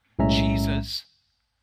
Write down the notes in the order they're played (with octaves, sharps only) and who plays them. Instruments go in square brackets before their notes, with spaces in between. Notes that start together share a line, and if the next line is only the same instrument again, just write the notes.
[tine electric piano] B1 A2 G#3 C#4 E5 A#5